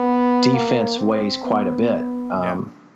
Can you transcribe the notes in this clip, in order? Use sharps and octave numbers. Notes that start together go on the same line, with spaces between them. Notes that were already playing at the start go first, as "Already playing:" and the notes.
Already playing: B3
A#3
C4
B3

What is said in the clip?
defense weighs quite a bit um,